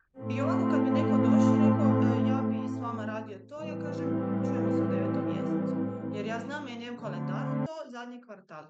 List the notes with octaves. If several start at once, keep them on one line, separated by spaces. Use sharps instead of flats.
A2 A3 C4
A2 E3 G3 C4
D3 A3 C4